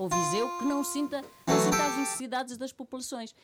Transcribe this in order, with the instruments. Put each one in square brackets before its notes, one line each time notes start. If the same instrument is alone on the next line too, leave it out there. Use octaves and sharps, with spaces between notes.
[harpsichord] F4
E3 F#3 A3
G4 A4 D6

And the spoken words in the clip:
ou Viseu, que não sinta, não sinta as necessidades das populações.